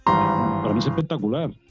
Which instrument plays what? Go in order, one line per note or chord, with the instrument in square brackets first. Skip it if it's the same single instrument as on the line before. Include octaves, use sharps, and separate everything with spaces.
[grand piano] G#1 G2 E3 G3 A#5 C6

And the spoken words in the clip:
para mí es espectacular.